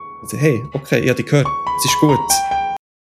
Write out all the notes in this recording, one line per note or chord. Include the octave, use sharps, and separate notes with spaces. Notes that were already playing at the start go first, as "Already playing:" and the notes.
Already playing: C#6
C#6
B5
B5
A#5
G5
G5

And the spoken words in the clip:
und sie, hey, okay, ich habe dich gehört, es ist gut.